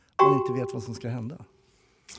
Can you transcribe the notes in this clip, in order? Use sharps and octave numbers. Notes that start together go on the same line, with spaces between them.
F#4 G4 G5 A#5 C6 C#6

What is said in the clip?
man inte vet vad som ska hända?